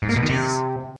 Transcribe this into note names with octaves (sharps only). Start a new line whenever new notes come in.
G#2
A#3
B2
D#3
C3